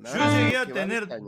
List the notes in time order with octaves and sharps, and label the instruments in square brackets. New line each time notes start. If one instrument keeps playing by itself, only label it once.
[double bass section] A2 [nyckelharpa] D4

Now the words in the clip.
Yo llegué a tener este ¿eh?